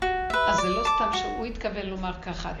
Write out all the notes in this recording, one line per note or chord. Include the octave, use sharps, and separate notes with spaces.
F#4
B4 E5
D5
A5 D6
F#4